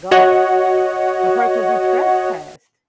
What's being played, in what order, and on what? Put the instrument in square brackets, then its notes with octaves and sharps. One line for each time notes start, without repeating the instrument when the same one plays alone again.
[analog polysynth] F#4 C#5 D#5 F#5